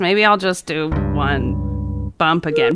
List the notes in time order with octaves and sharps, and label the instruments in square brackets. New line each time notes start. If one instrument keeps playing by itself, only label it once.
[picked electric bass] C#2 G2
[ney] A#4